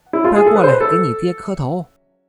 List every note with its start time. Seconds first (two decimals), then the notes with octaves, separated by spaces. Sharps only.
0.13 E4
0.25 F4
0.36 G#4
0.47 A4
0.55 B4
0.63 C5
0.72 B4
0.81 A4